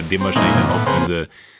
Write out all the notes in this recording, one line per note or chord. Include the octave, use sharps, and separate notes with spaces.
C4
A#2 E3 G#3 A#3 C#4 D#4
F#2 C3 D#3
A2 B3
C#3 A#3 C4 G#4 B4 C5